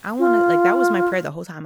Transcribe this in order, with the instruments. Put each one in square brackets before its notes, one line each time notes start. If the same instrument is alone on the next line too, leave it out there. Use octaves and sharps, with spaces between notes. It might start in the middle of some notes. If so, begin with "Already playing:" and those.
[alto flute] F4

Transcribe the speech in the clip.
I want to, like, that was my prayer the whole time.